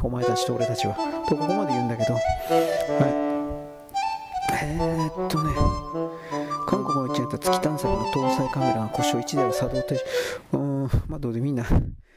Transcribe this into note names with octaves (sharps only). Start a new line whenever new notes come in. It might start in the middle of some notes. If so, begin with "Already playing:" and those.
F#4 B4
C5
E5
G5
E4 A5
D4
E4
A5
D4 A5
G5
A5
G5
E5
E5
F#5
E3 F#5
E5
D5
E5
D3
G5
A5
F#5
G5
E3 A5
B5
F#3
D6
D3 C6
E3
D3 B5
D6
C3 C6
D6
D3 C6
F#3 B5
G3 A5
B5
A5
B5
C4 A5
B5
A5
E4 G5
G5
D4 F#5
F#4 E5
C5
D5
D5
C5
B4